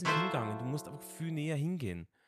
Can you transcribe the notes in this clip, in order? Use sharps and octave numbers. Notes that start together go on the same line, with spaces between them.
F#3 E4 F4 A4 C5 E5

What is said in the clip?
genug hingegangen. Du musst einfach viel näher hingehen.